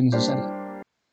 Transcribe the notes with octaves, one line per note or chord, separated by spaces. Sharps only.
G3 A#3 D4 G4 C5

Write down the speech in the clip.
necesaria.